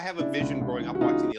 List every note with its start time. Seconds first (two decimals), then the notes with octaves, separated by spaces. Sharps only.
0.19 C#3 D4 E4
0.40 C#2
0.61 C#2
0.81 E3
0.95 F#4
1.01 C#3 D#4 F4